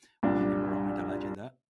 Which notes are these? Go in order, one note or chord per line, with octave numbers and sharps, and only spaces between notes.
C2 A#2 G3 D4